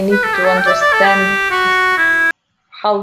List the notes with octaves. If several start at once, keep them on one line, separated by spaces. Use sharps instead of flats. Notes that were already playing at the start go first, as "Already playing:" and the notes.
B4
A4
G4
A4
G5
D5
E5
D5
A4
G4
F#4
E4